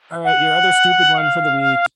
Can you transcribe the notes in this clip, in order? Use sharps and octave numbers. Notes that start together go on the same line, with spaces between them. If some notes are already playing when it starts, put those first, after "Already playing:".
F#5
F5